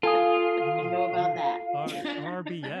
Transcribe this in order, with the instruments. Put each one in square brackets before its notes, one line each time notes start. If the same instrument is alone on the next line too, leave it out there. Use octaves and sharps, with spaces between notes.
[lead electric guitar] F4 [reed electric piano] A4 G#5 D#6 [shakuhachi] F5